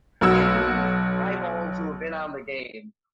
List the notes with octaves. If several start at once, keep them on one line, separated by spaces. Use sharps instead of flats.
B1 F#4 E6 G#6